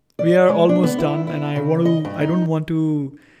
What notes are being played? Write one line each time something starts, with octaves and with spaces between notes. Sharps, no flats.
D5
G#3
D4
B3
E4
E4
C#3
D#5
G2
D#4